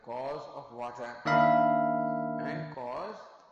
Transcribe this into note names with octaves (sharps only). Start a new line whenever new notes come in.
D#3 A#3 D4 E5 F5 B5